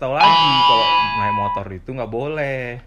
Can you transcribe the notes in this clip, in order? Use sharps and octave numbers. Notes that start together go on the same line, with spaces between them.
G#5 B5